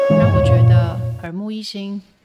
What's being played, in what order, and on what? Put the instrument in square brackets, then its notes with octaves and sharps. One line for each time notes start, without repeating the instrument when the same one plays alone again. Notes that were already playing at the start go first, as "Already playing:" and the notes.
Already playing: [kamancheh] C#5
[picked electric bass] E3 G#3
G#2 B2
E2 G#2
F#2 A#2